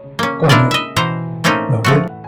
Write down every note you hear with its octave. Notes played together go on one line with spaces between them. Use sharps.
A#3 C#4
D4 E4 F4 A#4 D5
D#5 E5
B2 E3 C5 A#5
A3 A#3 C4 C#4 D#4
F3 A3 F#4